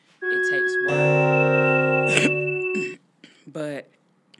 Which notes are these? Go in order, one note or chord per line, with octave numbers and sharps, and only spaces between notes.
F#4 G#6
D3 C4 A#4 E7